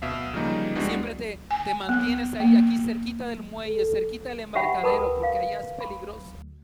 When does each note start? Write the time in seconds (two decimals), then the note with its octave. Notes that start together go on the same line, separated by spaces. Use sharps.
0.02 B2 E5 F5
0.33 C#3 F3 G3 A#3 D#4
0.75 G3 G#3 B3 D4 E4 F#4
1.51 G#5
1.89 B3
2.40 A#3
3.67 A4
4.55 G4 E5 F#5 G5 B5
4.83 A#4 B4 A5 B5 D#6
5.23 F5
5.81 B5